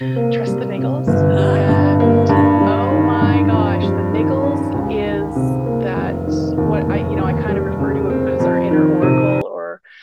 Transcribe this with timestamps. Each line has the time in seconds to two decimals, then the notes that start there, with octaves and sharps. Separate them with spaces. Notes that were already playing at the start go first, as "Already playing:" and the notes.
Already playing: C3
0.16 A#3
0.47 G3
0.78 C3
1.07 G1
1.39 G3
1.69 G2
2.00 A#3
2.29 G2
2.61 G3
2.91 D#3
3.22 G2
3.52 F2
3.83 G3
4.13 D#3
4.43 C#4
4.74 C#2
5.04 D#3
5.35 C3
5.66 A#3
5.96 F1
6.27 D#3
6.58 D#2
6.88 F1
7.18 D#2
7.48 G3
7.79 C#3
8.10 C4
8.40 F2
8.71 D#3
9.02 C3